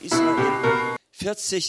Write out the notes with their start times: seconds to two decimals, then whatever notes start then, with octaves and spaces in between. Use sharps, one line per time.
0.11 B2 E4
0.37 B2 G4
0.63 B2 A#4